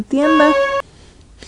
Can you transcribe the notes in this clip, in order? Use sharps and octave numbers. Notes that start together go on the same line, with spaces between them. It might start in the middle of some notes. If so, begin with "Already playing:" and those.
C#5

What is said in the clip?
tienda.